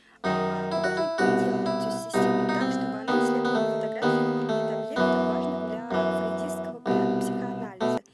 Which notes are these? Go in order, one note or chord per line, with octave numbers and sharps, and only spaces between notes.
F#2 D#3 D#4
E4
F#4
E4
C2 B2 F#4
E4
C2 B2 D#4
D#4
C4
D#2 D#3 B3
B3
A3
D#2 D#3 B3
A3
F#2 E3 B3
F#2 E3
C2 B2
B2 A3